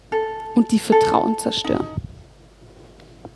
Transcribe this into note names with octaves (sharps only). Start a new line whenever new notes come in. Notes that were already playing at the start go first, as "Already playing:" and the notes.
A4
A4
D#4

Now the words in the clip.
und die Vertrauen zerstören